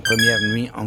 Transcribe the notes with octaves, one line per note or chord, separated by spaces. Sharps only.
G6
D7
G#6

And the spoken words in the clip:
première nuit en